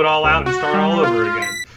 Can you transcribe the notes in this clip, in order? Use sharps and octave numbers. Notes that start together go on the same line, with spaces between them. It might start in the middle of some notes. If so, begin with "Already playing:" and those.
C#2
F#4
G3
F4
B6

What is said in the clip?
it all out and start all over again?